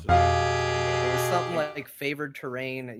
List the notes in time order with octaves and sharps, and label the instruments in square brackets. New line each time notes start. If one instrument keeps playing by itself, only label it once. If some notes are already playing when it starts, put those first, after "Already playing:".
[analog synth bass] F2 [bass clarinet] B2 [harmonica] G4 G#4 [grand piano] F5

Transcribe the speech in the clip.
just not coming to me. But It was something Like- like favored terrain.